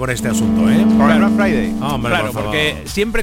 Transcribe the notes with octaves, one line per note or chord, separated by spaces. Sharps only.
G2 A3